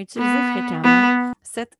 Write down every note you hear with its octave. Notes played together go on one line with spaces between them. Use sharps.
B3
B3